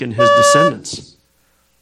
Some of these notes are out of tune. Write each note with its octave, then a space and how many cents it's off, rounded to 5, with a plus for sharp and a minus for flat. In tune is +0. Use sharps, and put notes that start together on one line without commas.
D5 -40